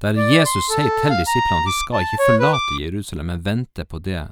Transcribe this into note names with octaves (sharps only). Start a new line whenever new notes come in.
D5
C6
A4
F5
A#5
D6
A5
C#5
B4
D6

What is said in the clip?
der Jesus sier til disiplene at de skal ikke forlate Jerusalem, men vente på det